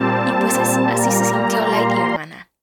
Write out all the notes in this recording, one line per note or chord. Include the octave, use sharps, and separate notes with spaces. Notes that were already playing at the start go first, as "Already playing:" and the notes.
Already playing: A#2 G3 C4 A5
A5
A#2 G3 A#3 A#5
C6